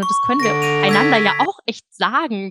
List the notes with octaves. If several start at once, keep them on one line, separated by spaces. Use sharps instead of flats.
C#6
D3 A#6 D7
A#6 D#7 F7
E6 G#6 B6